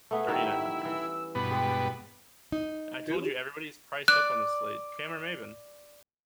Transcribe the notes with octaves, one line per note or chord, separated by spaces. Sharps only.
A3 B3 G#4 E5
D#3 G3 C#4 E4
E3 E6
G2 B2 B3 B5
G#3 G5
D#4
D5 F#6